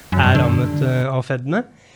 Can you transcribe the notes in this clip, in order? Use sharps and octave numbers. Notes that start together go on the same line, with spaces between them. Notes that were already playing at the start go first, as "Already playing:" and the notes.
F#2
G2
D3